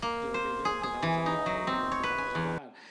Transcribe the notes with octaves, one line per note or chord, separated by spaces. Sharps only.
A#3
C5
G#4
G#4
E3
D#4
F#3
C4
C#5
B4
G#5
E2